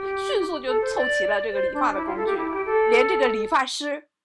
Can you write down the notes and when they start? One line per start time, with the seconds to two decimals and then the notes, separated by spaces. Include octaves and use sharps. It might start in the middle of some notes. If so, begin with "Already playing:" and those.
Already playing: G4
0.67 A4
0.82 C5
0.96 D5
1.52 C5
1.74 D4
1.95 E4
2.06 F4
2.17 A4
2.26 G4
2.37 E4
2.52 G4
2.66 A4